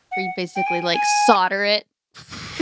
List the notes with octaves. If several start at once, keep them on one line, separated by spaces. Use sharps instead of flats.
F#5
G5
G#5
G#5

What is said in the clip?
Where you basically like solder it.